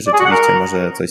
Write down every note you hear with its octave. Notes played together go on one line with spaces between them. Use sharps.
D5
G#4
F#4
F#5
A#4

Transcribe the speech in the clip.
rzeczywiście może coś